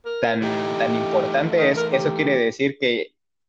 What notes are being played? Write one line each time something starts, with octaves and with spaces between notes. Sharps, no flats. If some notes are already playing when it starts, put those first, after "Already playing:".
A#4
E3 A3 D#4 G4
D#3
A#4
G4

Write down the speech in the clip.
tan, tan importante, es, eso quiere decir que,